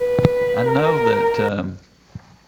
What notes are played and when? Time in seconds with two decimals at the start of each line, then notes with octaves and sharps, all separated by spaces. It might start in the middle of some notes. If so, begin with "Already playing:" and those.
Already playing: B4
0.66 A#4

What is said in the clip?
I know that um,